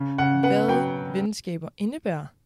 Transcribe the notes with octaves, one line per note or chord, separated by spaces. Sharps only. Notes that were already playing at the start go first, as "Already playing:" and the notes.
Already playing: C#3
C#3 F#5
B3 F#5
F#3 G5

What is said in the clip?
hvad venskaber indebærer.